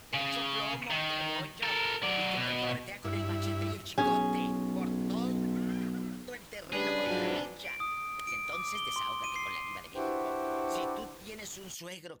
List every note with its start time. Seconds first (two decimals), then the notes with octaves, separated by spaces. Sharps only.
0.14 C#3
0.90 D#3
1.63 A4 A#4
2.03 F#3 D5
2.37 B2
3.05 G2 E4
3.98 B1 C#4 G#4
6.73 C#3 G3 D4 G#4 B4
7.06 G#2 C3 F3 F#3 G#5
7.65 D7
7.80 D#6
8.27 D7
8.53 D6
8.75 G7
8.96 C6
9.24 D#7
9.36 C7
9.95 D4 E4 F#4 G4 B4 C5